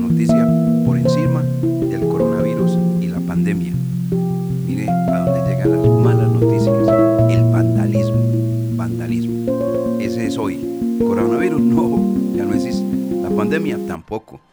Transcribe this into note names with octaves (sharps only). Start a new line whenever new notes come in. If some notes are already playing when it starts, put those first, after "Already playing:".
Already playing: A#3
E3
A#3 E5
E3
A#3
C3
E3 C5
C3
C3
E4
E4 G4
E3 G#4
A#3 C5
E3 C5
F3 G4
F3
F3
C4
F3 F4
F3
C3
F3
F3 G4
C3
C3
C4
F3 F5
C4 E5
C3 C#5
C3
E4 G#4
A#2 G#4
A#2 G4
A#2
E4 A#4
G#3
C#5
E4
E5
C#5
E4
A#2 E5
A#2
E4
G#3
A#2 C#5
A#2
E4
A#2
A#3
F4
A#3
F4
C#4 C5
C#5
F4
C5
A#3
F4
C#4
C#4
F4
A#3
A#3 A#4
F4
C#4
A#3
F4
G3
C4
F4
C4
G3
C4
F4
G3 G#4
G3
F4